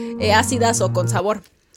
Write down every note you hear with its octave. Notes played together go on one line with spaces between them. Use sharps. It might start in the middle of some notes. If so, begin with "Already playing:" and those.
Already playing: A#3
F#2
G#2
A#2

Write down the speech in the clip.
eh, ácidas o con sabor.